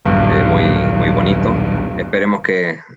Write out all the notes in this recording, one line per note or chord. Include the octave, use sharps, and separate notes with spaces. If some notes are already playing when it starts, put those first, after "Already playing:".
D#1 B1 G2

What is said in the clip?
eh, muy, muy bonito. Esperemos que